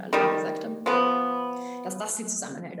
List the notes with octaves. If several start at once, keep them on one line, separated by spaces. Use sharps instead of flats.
D#3 G3
F3 B3